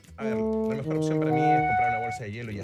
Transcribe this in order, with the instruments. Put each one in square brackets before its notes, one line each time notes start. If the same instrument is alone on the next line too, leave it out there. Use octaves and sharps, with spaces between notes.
[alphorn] A3
D#3
[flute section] F#5